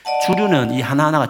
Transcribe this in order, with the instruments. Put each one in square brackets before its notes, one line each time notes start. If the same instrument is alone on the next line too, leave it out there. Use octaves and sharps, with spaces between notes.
[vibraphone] D5 D#5 F#5 A5